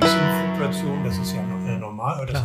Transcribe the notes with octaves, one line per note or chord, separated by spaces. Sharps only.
F#2 E4 B4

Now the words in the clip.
bisschen Fluktuation, das ist ja no, äh, normal, aber das Klar.